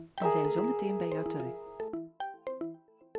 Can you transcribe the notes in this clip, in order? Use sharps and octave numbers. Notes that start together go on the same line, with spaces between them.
G#4 A#4 E5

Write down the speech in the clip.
en zijn zo meteen bij jou terug.